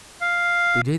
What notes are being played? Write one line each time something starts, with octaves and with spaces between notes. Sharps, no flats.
F5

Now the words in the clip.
तुझे